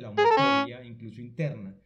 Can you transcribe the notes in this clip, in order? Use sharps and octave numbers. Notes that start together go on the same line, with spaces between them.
G#4
A#4
A4
C#4